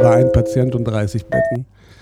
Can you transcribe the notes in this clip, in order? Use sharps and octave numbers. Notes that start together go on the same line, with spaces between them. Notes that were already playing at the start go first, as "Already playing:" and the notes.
Already playing: E4 G#4 C5 F5
E5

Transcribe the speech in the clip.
war ein Patient und 30 Betten.